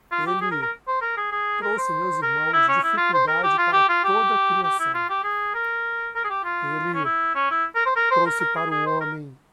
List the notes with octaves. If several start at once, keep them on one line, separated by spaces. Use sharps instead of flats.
F4
G4
G#4
A#4
A#4
C5
A#4
G#4
G#4
A#4
C5
A#4
E4
C#4
E4
F4
C5
A#4
G4
F4
G4
F4
G4
G4
E4
F4
G4
G#4
A#4
A#4
G#4
G4
F4
C#4
E4
C#4
E4
A#4
C5
A#4
C5
A#4
A#4
G#4
G#4
C5
A#4